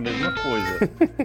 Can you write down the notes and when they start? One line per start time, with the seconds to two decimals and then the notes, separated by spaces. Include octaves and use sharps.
0.06 B3 C4
0.23 F6
0.37 A4
0.65 A#6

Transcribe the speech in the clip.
mesma coisa.